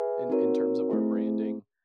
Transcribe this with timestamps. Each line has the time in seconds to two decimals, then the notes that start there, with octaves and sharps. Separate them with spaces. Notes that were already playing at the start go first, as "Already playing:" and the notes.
Already playing: G#4 B4 E5 G#5
0.30 C4 D#4 F#4 A#4 C#5
0.90 A3 C4 E4 G#4 C5